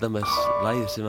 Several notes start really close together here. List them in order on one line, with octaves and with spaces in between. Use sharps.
D6 C#6 B5 D5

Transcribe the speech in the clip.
dæmis lagið sem